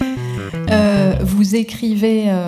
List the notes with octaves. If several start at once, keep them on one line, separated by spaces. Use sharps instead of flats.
C4
B2
G2
E3
F#2
G3
D3
C2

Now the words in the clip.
Euh, vous écrivez